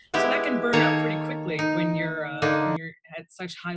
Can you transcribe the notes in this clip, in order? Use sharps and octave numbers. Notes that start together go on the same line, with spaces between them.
G#3 B3 E4 G4
D#3 A#3 A4 C#5 A#5
D#4
D3 A#3 D4 D#4